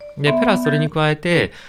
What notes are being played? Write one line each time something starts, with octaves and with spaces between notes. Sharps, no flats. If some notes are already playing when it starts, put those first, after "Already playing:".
D5
B3 E5 C6
G6 A6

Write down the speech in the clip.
で、プラスそれに加えて、